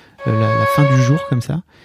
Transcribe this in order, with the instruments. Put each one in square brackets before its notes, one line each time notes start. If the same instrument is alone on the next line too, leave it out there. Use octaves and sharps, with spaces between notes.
[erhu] C#5